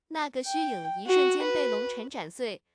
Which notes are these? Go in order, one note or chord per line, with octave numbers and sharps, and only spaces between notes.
G5
F#4
B4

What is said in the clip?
那个虚影一瞬间被龙尘斩碎。